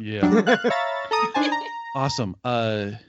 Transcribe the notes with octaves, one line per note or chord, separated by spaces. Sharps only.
F#3 G3 D4
F5 F#6
C#5 E5 F5 A#5 B5 A6
A4 A#5 D#6
D4 D#4 C5 G#5 A5
A#5